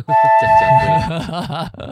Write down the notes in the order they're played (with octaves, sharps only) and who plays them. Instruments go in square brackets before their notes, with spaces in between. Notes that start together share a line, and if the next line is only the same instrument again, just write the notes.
[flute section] E5 A5